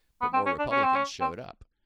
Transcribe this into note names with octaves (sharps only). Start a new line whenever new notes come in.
B3
C4
C#4
D4
C#4
C4
C#4
C4